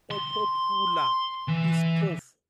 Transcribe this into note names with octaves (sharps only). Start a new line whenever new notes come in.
C6
E3